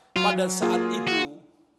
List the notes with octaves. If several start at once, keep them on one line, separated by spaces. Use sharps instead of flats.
F#3 F4
A#3 F4 G#4
F#4